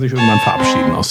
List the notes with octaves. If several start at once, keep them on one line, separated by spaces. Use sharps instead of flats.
C#5 A5
G#3 C4 C6